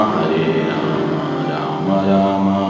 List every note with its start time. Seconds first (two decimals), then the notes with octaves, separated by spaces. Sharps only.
0.08 D#3 F3 G3
0.26 D#3 G3 A#3
0.42 C3 F3 A3
0.59 D3 F3 A3
0.77 D#3 F3 G3
0.94 D3 F3
1.10 A3
1.28 C4
1.44 G4
1.62 C2
1.78 C2
1.96 G3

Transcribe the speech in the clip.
हरे Ram Ram Ram